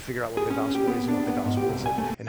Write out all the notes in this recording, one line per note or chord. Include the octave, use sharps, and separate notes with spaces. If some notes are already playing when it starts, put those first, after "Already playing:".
G#4
C#4
G4
B3
D4
B3
G#2
G4
C2
G#5
A3